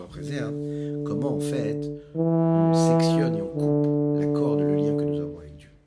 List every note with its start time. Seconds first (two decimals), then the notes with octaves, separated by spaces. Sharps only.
0.12 D3
2.16 E3
3.54 D3